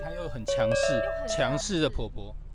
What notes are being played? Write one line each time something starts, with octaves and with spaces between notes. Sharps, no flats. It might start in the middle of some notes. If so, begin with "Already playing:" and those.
Already playing: D5
C#5
C#5
D5
E5
E5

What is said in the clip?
她又很强势又，很强势的婆婆，